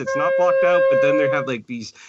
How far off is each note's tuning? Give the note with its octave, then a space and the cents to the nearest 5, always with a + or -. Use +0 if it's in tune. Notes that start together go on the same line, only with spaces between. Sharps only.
C5 +40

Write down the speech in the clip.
It's not blocked out, but then they have like these